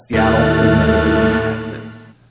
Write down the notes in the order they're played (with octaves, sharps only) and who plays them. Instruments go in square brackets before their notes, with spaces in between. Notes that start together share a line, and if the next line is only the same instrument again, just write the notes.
[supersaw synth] D#2 A2 A3 F6 F#6 A6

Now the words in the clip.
Seattle is another big one in Texas.